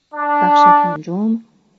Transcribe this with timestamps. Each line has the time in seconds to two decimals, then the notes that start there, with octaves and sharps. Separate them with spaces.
0.14 D4